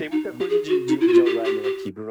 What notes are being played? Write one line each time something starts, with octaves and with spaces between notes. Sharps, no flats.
D#4
G4
G#4
F#4
D#4
E4
F#4
F4
G4
G4
G4